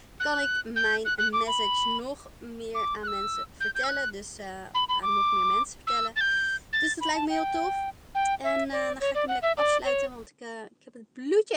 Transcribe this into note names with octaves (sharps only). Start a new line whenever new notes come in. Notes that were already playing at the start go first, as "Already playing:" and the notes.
F#6
G6
F#6
F#6
D6
B5
D6
F#6
E6
G6
G6
E6
F#6
B5
B5
D6
E6
A6
G6
A6
B5
A5
G5
G5
E5
D5
C#5
D5
F#5
E5
D5
C#5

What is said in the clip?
kan ik mijn message nog meer aan mensen vertellen. Dus uh, aan nog meer mensen vertellen. Dus dat lijkt me heel tof. En uh, dan ga ik hem lekker afsluiten, want ik, uh, ik heb het bloedje